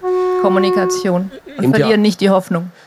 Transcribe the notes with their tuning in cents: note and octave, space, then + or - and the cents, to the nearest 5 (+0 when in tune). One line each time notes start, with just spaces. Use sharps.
F#4 -20